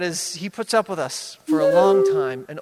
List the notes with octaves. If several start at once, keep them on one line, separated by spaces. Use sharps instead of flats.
D#4
C#5
C5
G4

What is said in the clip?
is he puts up with us for a long time. And